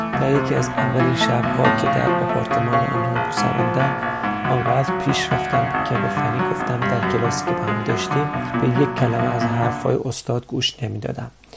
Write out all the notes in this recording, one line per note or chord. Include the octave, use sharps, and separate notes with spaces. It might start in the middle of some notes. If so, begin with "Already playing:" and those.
Already playing: E3 A3
C2
C3
B1
A2
E3
A3
B1
A2
C#3
F3
A3
C#3
C#3
F3
A#1
G#2
F3
A#1
A#1
G#2
D2
C#3
F#3
D2
D2
C#3
G#1
G2
D3
F#3
G#1
G2
F#2
D3
F3
G#3
F#2
D3
B1
A#2
F#3
B1
B1
A#2
D3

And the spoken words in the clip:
در یکی از اولین شبها که در آپارتمان آنها گذراندم آنقدر پیش رفتم که به فنی گفتم در کلاسی که با هم داشتیم به یک کلمه از حرفهای استاد گوش نمی‌دادم.